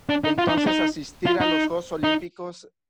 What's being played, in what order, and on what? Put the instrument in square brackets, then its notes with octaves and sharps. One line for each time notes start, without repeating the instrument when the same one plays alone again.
[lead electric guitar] D4
D#4
F4
D#4
D4
D#4
F4
D#4
D#4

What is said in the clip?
Entonces, asistir a los Juegos Olímpicos